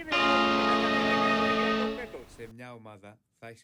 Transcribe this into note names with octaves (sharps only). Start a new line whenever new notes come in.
A3 C#4 F4 G#4 D#5